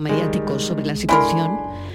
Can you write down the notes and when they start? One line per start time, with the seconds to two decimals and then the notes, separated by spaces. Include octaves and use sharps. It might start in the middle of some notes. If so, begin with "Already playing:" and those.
0.09 D#3 G3 G#3
1.09 D4 E4 A4 A#4 G#5 B5 C6